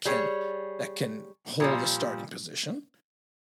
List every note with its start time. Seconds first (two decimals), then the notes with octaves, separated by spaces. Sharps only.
0.05 G3 G#4 C#5
1.60 A#2 F3 G3